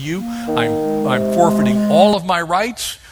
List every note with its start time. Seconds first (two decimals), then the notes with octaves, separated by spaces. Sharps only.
0.15 A#3
0.47 D#3
0.78 G#3
1.09 C3
1.41 G#3
1.73 G#3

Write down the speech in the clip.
you. I'm, I'm forfeiting all of my rights.